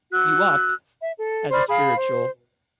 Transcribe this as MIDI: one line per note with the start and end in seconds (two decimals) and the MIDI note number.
0.11 0.73 66
0.11 0.73 88
0.11 0.73 90
1.00 1.12 76
1.18 1.47 69
1.51 1.63 72
1.51 1.63 74
1.51 1.63 83
1.51 1.63 89
1.69 1.94 68
1.69 1.94 77
1.69 1.94 83
1.96 2.30 72